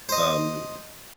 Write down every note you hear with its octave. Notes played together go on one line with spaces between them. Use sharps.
C5 D#5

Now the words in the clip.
Um,